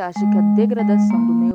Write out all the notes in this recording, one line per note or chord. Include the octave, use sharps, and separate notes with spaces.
G#3
G#3
A#3